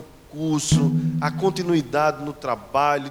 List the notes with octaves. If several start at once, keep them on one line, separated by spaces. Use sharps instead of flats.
D#3 E3 G3 B3